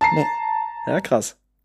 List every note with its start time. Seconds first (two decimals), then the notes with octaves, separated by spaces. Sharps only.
0.01 A5 A#5 C7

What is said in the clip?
Nee. Ja, krass.